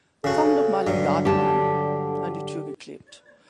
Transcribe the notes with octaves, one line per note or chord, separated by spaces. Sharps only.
C#3 F#4 A4
G2 D3 F#3
G4 A5